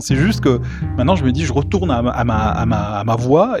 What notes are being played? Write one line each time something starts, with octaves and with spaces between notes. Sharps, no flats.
C#2 B2 F3 G#3
F#2 D#3
E2 E3 G#3